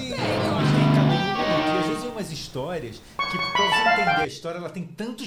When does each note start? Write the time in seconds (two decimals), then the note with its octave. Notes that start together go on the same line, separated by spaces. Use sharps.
0.18 B1 G#2
0.58 D2 B2
1.09 G4
1.36 D#4 C#5
1.57 D#3
3.19 C#6
3.39 C#6
3.55 B5
3.72 A5
3.86 F5
4.07 G5